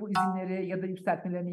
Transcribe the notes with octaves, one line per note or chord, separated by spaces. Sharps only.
F#5 G5 A#5 C#6 E6 F#6